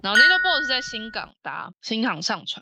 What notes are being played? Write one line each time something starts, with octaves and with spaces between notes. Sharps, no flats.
F#6 A#6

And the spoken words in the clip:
然后 NATO Boat 是在新港搭新港上船。